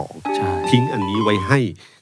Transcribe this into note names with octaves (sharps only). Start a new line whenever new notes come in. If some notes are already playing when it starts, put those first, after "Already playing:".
D4 G4 G#5
A5
B5
C#6
C6
C#6